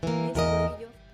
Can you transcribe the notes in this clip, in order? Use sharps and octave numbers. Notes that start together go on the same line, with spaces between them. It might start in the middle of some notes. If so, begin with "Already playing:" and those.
E3 A#3
E2 A#4 D#5